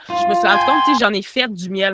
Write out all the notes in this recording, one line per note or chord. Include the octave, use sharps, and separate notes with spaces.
F4
G5 G#5 C6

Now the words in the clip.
je me suis rendu compte, tu sais, j'en ai fait du miel.